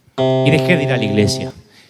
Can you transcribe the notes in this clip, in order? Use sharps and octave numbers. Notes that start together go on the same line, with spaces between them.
C3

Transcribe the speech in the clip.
Y dejé de ir a la iglesia.